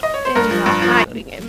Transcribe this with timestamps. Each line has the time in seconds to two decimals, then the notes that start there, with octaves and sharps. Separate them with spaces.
0.03 D#5
0.14 C#5
0.25 C5
0.35 G2 A#4
0.51 F3
0.66 G2
0.82 F3